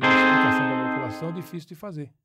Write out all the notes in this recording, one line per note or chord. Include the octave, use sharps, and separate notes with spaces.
C4 D#4 G#4 A4 C5